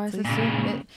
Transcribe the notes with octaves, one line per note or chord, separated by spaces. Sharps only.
A#2 C#3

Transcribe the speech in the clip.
Tu c'est ça. Mais,